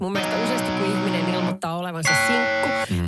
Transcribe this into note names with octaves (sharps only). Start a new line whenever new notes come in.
F#3 D#4
C#5 G5 F#6 B6 C7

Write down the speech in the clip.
Mun mielestä useasti kun ihminen ilmoittaa olevansa sinkku, mm.